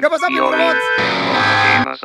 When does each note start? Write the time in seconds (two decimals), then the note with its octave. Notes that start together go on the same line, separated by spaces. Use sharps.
0.19 C#6
0.52 A4 B4 G6
0.99 F#2 A#2
1.33 G#2 B3 A4 G5 G#6